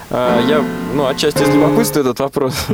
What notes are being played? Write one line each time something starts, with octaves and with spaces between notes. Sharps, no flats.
B2 F3 A3
D3 G#4 C5